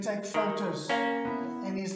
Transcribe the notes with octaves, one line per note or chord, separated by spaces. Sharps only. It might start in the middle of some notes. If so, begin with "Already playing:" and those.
D#3 A#5 F6 G#6
A#3 C#4 A#5
B3 E4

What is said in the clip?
take photos. And he's